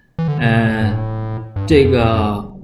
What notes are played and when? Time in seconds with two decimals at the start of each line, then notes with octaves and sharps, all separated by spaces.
0.19 E3
0.28 D3
0.41 C3
0.56 B2
0.70 A2
0.81 G2
0.92 A2
1.56 G2
1.71 E2
1.85 F#2
2.00 E2
2.14 F#2